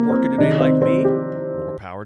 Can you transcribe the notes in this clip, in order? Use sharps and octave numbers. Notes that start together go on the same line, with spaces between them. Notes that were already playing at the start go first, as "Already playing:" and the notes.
Already playing: A#3
C4
C3 D#3 D4
C4
C4
G4